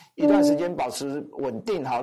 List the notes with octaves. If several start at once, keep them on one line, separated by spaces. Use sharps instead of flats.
D4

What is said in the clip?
一段时间保持稳定哈。